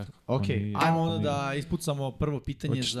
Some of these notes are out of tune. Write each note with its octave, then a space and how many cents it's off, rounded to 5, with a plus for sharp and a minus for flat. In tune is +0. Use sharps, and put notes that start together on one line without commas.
E3 -10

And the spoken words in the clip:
E, kako Ok, nije, ajmo kako onda nije. da ispucamo prvo pitanje Hoćeš za...